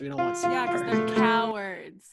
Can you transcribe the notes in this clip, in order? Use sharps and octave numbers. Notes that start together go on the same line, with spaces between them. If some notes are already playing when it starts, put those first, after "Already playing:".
F4
F4
F4
A3
A3